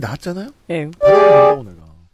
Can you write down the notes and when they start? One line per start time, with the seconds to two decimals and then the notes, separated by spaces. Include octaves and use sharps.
1.03 D5
1.07 G4
1.11 G#4